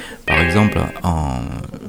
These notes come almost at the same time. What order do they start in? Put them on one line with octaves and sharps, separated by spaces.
D#5 G4 C#5 C5 G#5